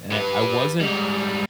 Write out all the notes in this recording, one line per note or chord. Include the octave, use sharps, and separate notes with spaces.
G3 B4
G#2 G3